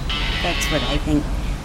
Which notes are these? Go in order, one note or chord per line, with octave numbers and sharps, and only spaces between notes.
D3
E2
F2
A2
C#3